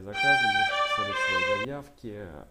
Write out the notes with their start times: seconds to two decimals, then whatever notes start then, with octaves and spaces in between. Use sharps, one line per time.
0.15 G5
0.71 D5
1.14 C5